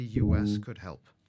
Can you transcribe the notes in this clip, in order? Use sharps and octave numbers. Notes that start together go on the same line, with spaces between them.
B2
G#2
E2
G#2